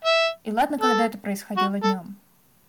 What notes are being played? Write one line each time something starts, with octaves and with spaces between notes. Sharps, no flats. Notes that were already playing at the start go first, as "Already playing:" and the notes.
E5
A4
F#4
A4